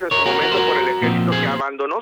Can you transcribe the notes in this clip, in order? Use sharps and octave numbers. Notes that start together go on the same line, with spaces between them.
A#4 C#5
F#4 A#4
F#4 A#4
C5
F#4 A#4
A#2 F3 C4
G#4 C5